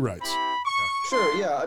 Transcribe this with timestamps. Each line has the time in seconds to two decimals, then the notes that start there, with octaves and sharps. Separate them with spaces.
0.20 C4 E4 G4 B5
0.65 C#6
1.11 A3 D4 F4 C6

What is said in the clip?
rights. Yeah. Sure, yeah. I